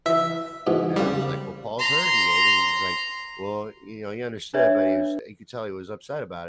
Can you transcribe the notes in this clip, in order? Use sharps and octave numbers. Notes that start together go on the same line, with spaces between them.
E3 E5
G#2 B2 E3
C#3 G3 C4 A#4
A#5 C6
D4 B4 C#5 E5 G#6